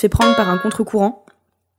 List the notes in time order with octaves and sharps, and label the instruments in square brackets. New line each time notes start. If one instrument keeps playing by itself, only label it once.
[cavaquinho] C#5 F5